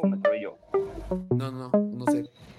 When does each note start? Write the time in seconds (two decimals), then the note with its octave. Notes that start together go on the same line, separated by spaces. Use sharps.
0.03 G3
0.25 D5
0.74 G4
1.11 F#3
1.31 B2
1.74 G#3
2.07 D4